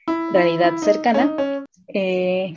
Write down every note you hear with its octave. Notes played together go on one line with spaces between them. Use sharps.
E4
E4
E4
D#4
C#4
D#4
C#4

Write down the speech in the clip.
realidad cercana, eh,